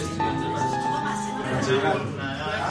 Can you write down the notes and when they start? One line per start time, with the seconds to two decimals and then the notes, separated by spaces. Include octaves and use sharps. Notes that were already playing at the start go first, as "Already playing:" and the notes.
Already playing: E3 D#6
0.19 E3 A5
0.60 C3 A5
0.73 G#5
0.85 A5
1.03 G#3
1.44 C3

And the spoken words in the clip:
estudiando el Bachillerato.